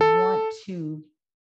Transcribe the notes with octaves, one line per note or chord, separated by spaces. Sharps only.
A4